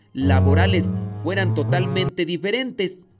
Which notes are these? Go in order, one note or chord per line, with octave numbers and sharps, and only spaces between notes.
F#2
G#2
A2
C#3